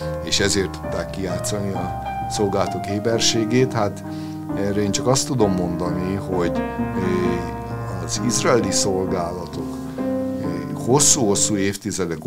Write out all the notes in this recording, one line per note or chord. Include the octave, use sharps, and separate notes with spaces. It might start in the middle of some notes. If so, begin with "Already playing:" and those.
Already playing: D#2 D#3 C5
D#3
C2 D5
A#2 D#5
C2 G5
G5
A#2
G5
G2 F5
D#5
D#3 F4
D#4
G2
D#3
D2 D4
D3
D2 D#4
D3 D4
C2 C4
A#3
A#2 A#3
A#3
G#3
C2 A#3
A#2
D#3 G#3
D2 C4
D2 A#3
C3
G2 C4
D3
G2
D3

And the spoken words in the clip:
és ezért tudták kijátszani a szolgáltok éberségét. Hát erre én csak azt tudom mondani, hogy az izraeli szolgálatok hosszú-hosszú évtizedek